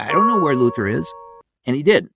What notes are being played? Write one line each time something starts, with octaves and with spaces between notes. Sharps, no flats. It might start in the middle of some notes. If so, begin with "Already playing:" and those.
A#4 C#5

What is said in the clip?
I don't know where Luther is. And he did.